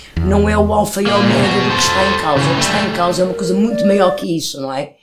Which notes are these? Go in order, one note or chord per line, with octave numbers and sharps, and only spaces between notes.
E2
A#3 D5
A#2 C#3
B2 F#4
A4 C5
C#3 E3
G3 A3
A#4
D5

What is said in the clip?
não é o alfa e omega do que está em causa. O que está em causa é uma coisa muito maior que isso, não é?